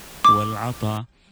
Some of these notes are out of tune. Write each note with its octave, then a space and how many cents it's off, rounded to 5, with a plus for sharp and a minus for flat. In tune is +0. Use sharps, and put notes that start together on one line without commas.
D6 +0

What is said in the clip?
والعطاء